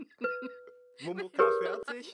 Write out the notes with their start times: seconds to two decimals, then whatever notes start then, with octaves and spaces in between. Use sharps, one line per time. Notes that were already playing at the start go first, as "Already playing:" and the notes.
0.24 B4
1.39 G4 G#4 A#4 B4 C#5